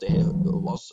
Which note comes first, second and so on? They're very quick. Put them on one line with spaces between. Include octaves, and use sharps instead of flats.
E3 G3 F#3